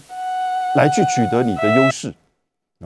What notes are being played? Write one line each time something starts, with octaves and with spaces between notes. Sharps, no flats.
F#5
E5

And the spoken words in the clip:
来去取得你的优势！